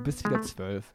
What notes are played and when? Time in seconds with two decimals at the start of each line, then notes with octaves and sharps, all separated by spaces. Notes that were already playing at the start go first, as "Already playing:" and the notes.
Already playing: B3
0.25 G#3
0.35 A3